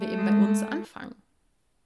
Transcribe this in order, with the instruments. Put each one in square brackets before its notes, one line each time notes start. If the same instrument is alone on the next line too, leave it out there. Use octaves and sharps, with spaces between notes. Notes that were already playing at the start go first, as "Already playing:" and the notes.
Already playing: [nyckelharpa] A3
[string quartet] G#3